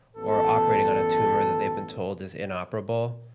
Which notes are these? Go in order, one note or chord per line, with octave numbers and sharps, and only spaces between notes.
A1 F#2 B3 A4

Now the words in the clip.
or operating on a tumor that they've been told is inoperable.